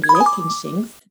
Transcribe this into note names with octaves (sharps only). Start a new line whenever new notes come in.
G#6
B5
D#6
G#5
D6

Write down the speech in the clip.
Lächeln schenkst,